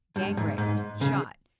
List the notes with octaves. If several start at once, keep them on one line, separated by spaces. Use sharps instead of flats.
G2
G#2
G#2
C#3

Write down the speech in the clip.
gang raped, shot,